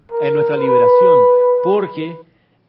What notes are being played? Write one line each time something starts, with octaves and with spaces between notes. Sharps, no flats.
A#4
B4